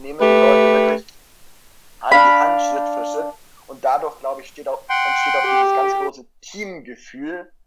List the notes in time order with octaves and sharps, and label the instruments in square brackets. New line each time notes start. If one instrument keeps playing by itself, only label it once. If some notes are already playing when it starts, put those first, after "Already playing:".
[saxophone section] A3 G4 B4
[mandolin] D4 F5 B5
[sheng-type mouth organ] F#5 G5 C6
[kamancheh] G4